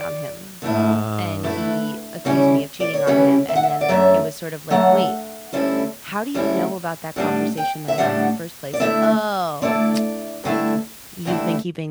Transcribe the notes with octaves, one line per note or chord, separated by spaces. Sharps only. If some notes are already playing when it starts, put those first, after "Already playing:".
Already playing: D5
D3 A3 E4
D3 A3 E4 B4
C#3 G3 C#4 E4
D5
C#5
C#3 G3 C#4 E4 B4
E5
F#5
E5
D5
F#2 D3 F#3 A3 E5
F#2 D3 F#3 A3 F#5
D2 D3 G3 C#4 E4
D2 D3 G3 C#4 E4
A2 G3 D4 F#5
G5
E5
A2 G3 D4 F#5
D5
D3 A3 E4 E5
D3 A3 E4 D5
G2 D3 A3 E4
G2 D3 A3 E4